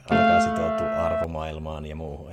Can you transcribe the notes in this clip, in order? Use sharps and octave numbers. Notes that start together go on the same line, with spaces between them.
A3 F5
E5